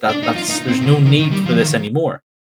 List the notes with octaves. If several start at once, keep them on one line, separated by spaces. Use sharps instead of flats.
D4
D#4
F4
D#4
C4
C3
D3
D#3
D#3
G3
F3
D#3